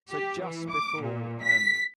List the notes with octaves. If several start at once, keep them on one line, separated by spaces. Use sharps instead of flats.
G4
E3
D6
A#2
B6